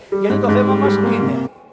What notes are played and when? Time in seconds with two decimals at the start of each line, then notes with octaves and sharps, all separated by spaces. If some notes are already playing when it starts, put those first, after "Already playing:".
0.12 G3
0.30 G#2
0.48 G#2
0.67 G3
0.84 G3
1.03 A#3
1.22 C3